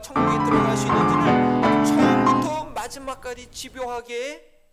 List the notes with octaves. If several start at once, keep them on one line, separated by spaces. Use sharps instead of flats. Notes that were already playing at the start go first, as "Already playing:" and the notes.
F2 D3 A3 C4 D6
C6
B5
C2 C3 G#3 D6
E2 D3 F3 G#3 C6
D6
C6
B2 G#3 B3 D4
D2 D3 A3 D4 B5
B2 G#3 C4
C6